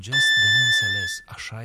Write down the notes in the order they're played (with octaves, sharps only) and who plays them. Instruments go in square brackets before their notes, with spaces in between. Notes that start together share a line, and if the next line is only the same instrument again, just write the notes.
[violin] A6